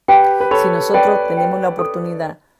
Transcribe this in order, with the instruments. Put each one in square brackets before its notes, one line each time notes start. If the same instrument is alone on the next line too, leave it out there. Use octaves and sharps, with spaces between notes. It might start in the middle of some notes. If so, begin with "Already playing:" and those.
[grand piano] G4 B4 [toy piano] G5
[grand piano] B4
[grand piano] A4 C#5 [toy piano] B5
[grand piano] B4 D5 [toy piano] G5
[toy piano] G5
A4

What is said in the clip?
si nosotros tenemos la oportunidad